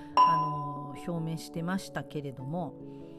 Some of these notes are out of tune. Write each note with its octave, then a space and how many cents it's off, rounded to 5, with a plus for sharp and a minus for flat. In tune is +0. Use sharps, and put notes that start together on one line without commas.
B5 +35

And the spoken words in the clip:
あの表明してましたけれども